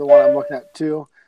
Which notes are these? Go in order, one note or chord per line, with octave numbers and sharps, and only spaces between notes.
D5